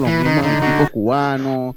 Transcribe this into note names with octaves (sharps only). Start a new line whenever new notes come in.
E3 B4
D#3 D#4
D3 D#4
D3 F#4